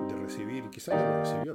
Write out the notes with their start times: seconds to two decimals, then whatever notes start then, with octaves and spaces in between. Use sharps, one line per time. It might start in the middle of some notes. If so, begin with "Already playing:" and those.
Already playing: G3 C4 D#4
0.91 D#3 A#3 D#4 G4 D5